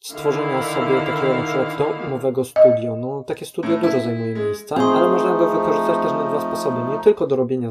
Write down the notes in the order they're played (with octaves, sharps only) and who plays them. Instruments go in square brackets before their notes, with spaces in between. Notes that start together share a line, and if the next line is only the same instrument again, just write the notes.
[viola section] D3 D#3 E4 F5
[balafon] D#5
[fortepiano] A2
E4
G#3
[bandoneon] F3 A3 D#4 [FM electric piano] C4 [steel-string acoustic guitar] G#4 [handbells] C5 C6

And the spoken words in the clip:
stworzenia sobie takiego na przykład domowego studio. No takie studio dużo zajmuje miejsca, ale można go wykorzystać też na dwa sposoby. Nie tylko do robienia